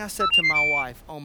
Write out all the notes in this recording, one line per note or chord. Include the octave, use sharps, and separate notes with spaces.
E6
F7
C7
D7